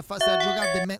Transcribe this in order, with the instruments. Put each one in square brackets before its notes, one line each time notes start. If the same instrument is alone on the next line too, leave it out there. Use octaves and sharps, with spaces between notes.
[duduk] F#4 [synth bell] E5
[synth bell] F#5
[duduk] C#5 [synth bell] A6 C#7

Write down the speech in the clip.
a, fa- stai a giocare de me-